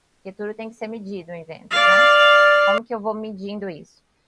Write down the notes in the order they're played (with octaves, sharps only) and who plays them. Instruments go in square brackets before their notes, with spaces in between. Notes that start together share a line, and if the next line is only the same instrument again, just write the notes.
[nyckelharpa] D5 F5